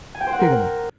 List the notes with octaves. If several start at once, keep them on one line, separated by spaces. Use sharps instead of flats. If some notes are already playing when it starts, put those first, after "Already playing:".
G#5
G5
C5
F#5
A#4